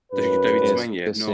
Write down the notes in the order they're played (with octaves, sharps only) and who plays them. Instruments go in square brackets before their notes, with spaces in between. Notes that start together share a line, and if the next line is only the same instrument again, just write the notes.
[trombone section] F#2 B4